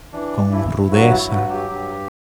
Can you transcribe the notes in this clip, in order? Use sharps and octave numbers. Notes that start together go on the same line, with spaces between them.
E3 D4
G2
E4
G2
F#3 F#4
E4
G2
F#4
F#3
G4
G2 G4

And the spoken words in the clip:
con rudeza.